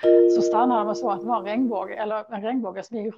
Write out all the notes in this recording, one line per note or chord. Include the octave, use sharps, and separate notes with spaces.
F4 A#4 D#5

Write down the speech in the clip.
så stannade de och så att det var en regnbåge, eller en regnbåge som gick